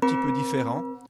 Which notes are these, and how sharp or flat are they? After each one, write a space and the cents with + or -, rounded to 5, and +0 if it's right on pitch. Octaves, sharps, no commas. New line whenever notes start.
C4 +0 A#4 +35 B5 -45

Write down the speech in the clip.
petit peu différent,